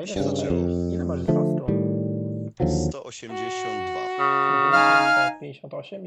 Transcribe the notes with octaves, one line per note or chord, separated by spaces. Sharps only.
G2 C#3
F2
D3 F3 A3
A2 D#3 G3
D#2 D3 F3 F#3
F#4
C#3
D#4 F5 G#5 F6